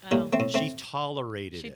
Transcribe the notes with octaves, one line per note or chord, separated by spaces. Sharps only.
A2 G3 A#3
A3 C4
A2
A3 C4